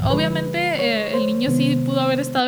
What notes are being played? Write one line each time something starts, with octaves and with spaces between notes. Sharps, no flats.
D3 F3 G#3 B4
C#5
C5
C3 D#3 G#3 B3